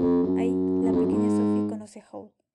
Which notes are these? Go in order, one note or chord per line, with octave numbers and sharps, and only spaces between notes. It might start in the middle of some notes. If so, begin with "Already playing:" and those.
Already playing: F2
F#2
F#2
F2
F#2
G#2